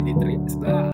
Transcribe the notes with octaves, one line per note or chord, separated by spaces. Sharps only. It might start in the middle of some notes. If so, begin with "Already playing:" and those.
Already playing: D2 D3 F#3
D2 D3 F#3
D3 F#3 D5